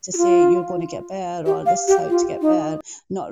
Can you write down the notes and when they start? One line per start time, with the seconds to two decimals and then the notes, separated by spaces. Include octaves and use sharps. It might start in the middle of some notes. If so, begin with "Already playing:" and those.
0.14 G4
0.17 F4
1.46 G4
1.66 F5
1.88 G4
2.10 F4
2.41 D#4